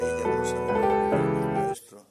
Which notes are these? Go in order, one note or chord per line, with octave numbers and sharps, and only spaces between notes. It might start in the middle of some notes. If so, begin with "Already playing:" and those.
Already playing: E2 B4
B2 F#3 A4
C#2 B4
A4
G4
A4
C#3 E3
G4